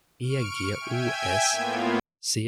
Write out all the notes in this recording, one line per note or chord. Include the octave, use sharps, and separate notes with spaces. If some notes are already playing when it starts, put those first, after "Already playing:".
C#6 F6 D7
E5 G5 G#5 G#6
A2 A#3 B3 F4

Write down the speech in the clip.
E-G-O-S-C-U-E.